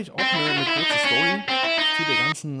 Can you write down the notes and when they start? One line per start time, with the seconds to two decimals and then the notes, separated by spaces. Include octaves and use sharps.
0.19 C4
0.33 E4
0.47 F#4
0.57 F4
0.67 E4
0.77 D#4
0.91 D4
1.05 C#4
1.49 C4
1.63 E4
1.78 D#4